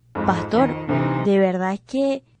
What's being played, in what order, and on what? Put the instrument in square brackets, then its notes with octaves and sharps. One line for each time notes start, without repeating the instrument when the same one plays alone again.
[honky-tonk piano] F2 G#2
[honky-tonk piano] F2 [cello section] D#3
[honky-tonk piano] D2 [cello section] C3 E3 D#4